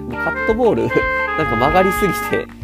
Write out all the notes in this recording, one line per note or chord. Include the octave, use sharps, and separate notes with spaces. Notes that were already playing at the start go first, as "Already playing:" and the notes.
A#4
C5
C5
G#4
G4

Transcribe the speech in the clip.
もうカットボールなんか曲がりすぎて